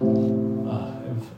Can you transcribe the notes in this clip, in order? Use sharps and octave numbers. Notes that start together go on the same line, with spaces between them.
A1 A2 C3